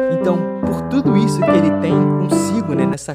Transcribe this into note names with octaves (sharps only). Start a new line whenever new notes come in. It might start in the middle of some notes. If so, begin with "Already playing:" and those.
Already playing: C4 C5
G3
E2
D3 G3
E5
G2 D4 D5
D3 G3
G2 E4 E5
E3 G3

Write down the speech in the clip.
Então, por tudo isso que ele tem consigo, né, nessa